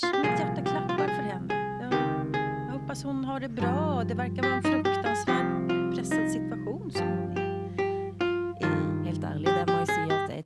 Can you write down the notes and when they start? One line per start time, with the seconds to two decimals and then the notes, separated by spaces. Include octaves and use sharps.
0.03 F4
0.13 G4
0.23 C2 A#2 F3 G#4
0.66 G4
0.89 F4
0.98 G4
1.08 G#4
1.50 G#4
1.91 C#2 C3 D#3 G4
2.34 G#4
3.59 G2 F3
4.43 G4
4.65 D#4
4.85 G4
5.06 G#4
5.27 C2 C3 F3 G4
5.69 F4
6.11 D#4
6.95 G2 F3 G4
7.36 G4
7.78 G4
8.21 F4
8.63 G2 D#3 F4
9.46 G4
9.68 G4
9.88 G#4
10.10 G4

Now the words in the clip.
mitt hjärta klappar för henne. Jag, jag hoppas hon har det bra. Det verkar vara en fruktansvärd pressad situation som hon är i. Helt ærlig, det må jeg sige, at jeg